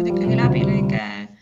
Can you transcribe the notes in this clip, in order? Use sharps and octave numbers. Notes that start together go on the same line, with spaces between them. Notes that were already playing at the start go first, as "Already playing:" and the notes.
Already playing: F3
G3
C3
D2
G3